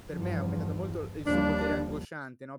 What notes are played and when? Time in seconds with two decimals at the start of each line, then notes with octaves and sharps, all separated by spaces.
0.13 E2 G2 F3
1.26 D#2 F3 G3 D4